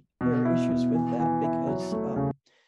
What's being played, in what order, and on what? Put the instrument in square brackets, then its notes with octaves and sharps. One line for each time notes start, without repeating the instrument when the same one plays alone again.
[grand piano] B2
E4
B2
E3
E3
E4
F#3
A3
C#3